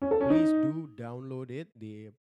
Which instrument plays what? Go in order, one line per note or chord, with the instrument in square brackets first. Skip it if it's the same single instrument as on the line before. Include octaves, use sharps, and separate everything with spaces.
[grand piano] C#4
A4
C#4
D#4